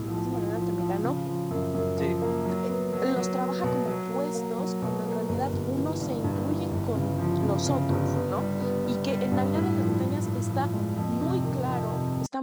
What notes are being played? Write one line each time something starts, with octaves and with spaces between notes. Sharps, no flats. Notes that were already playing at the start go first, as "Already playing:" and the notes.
Already playing: B1 A2
F3
F3
F3
F3
C#3
F3
F#2
F#2
F3
A#3
F#3
B3
F#3
F#3
B3
B2
F#3
A#3
A#3
F#3
B2
A#3
G1
G1
E3
G2
G2
E3
G1
C#3
F3
C#3
C#3
G1
B3
G3
B3
G3
G3
G2
A2
F3
A2
A2
F3
G#3
F2
C3
D#3
F2
C3